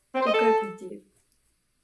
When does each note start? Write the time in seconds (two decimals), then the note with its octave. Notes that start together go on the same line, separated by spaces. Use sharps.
0.15 C4
0.21 C5
0.27 D#5
0.33 A4